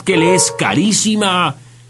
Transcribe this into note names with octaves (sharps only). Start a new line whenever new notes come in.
A4 A#4 C#5 A#5